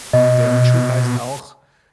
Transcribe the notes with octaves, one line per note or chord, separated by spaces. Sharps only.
B2 D#5